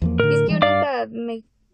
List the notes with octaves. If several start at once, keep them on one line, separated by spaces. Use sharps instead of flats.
E2 F3 A#3
A2 D3 A#4
E3 G3 G#3
G2 D5 F5 D6